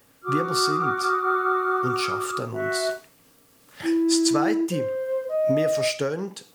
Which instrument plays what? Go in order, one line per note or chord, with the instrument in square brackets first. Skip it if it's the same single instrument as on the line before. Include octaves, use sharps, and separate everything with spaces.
[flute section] F#4 D6 D#6 F6
F#4 E5
[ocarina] E4
C5
D#5